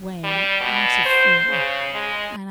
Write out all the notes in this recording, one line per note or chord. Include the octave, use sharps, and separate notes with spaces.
G3
B2
C5
C#3
G#3